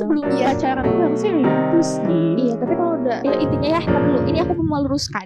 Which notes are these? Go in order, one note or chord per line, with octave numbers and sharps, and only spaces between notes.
A#2 F#3 A#3 D4
B2 F#3 A3
C3 D#3 G3 C4 D#4
E3 G#3 C#4
B2 G3 A#3 C#4 E4
F#3 A#3 D#4 G#4 C5
C#3 F3 A#3 D4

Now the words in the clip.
sebelum Iya. pacaran tuh harusnya kayak gitu sih. Iya, tapi kalau udah ya intinya ya, tar dulu. Ini aku mau meluruskan.